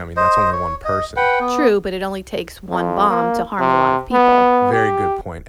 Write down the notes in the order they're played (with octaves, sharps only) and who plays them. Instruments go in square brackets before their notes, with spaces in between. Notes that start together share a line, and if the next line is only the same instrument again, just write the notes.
[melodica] C5 D#5
C#5
D#5
B4 F#5 G5
B3
[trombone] F2
A#3
C3
B3
G4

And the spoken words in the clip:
I mean, that's only one person. True, but it only takes one bomb to harm a lot of people. Very good point.